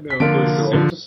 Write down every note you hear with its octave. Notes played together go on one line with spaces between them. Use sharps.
B6
D3 F3 A#3 F4 D7
D3 F3